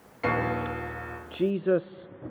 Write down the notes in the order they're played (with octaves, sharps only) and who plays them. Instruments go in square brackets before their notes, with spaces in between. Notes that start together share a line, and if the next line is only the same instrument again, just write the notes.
[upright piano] D#1 A#1 D#2 B4 C#6 C7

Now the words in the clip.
Jesus